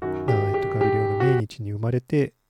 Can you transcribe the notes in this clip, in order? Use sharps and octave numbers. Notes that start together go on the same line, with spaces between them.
F#2 D#3 F#4
G4
G4
G4
F#4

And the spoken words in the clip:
えっと、ガリレオの命日に生まれて